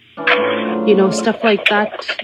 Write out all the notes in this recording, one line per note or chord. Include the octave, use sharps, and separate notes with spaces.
E3 C#4 D4
A2 F4 F#4 C5
C#3 F#3
F4 D5